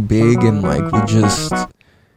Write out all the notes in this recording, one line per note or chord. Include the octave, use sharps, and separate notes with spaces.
D3
F#3 B3
D3
F#3 B3
E3
G3 A#3 C#4 F#4
E3
G3 A#3 C#4 F#4
D#3
F#3 B3 D#4 F#4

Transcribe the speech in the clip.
big, and like we just,